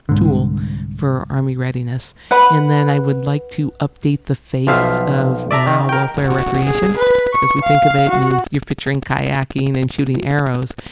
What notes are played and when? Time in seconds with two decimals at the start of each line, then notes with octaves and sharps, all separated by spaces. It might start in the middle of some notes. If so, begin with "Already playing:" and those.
0.09 C2 G#2 D3
2.31 B4 F#5 B5
4.67 B1 F3 E5 F5
5.51 D5 E5 A5 A#5
5.67 D#3
5.89 A#4 G5
6.26 F#4
6.64 G#4
6.98 B4
7.33 C#6
7.63 F5
8.09 F#4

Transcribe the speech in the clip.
tool for Army readiness. And then I would like to update the face of morale, welfare, recreation, because we think of it and you, you're picturing kayaking and shooting arrows.